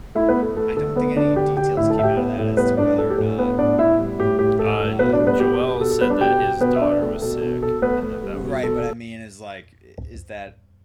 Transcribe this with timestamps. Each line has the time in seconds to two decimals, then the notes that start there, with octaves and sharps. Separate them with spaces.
0.15 A3 E4 E5
0.29 B3 B4
0.36 A3
0.42 A4
0.57 A3 A4
0.77 D3 A4
0.96 A3 B3 B4
1.16 D3 D4 D5
1.36 D3 G4 G5
1.57 D3 G4 G5
1.77 A2 E4 E5
1.90 A4 A5
1.97 A2 E5
2.03 G4 G5
2.17 B3 B4
2.38 A2 A4
2.57 G3 B3 B4
2.77 A2 D4 D5
2.98 A2 A4
3.10 G4
3.18 A2 A4
3.38 B3 B4
3.58 A2 D4 D5
3.79 B3 E4 E5
3.99 G3
4.20 A2 G4
4.39 A2 G4
4.59 A2 A4
4.79 A2
4.99 B2 B3 B4
5.13 D4 D5
5.19 G3
5.26 B3 B4
5.40 B3 G4
5.60 B2 G4
5.75 G4
5.80 B2 A4
5.91 A4
6.00 G3 B3 B4
6.10 D4 D5
6.21 B2 G4 G5
6.41 B2
6.60 B2 B3 B4
6.76 E5
6.81 B2 D4 D5
7.01 A3 A4
7.22 B2 A4
7.41 B2 A4
7.62 B2 A4
7.82 A3 B3 B4
8.03 A3
8.22 G3
8.43 B2
8.63 B2 A4